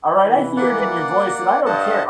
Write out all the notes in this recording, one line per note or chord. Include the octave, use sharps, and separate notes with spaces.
E3
A#3 D5 F#5
G2 D#5 F#5 A5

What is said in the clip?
All right, I hear it in your voice that I don't care.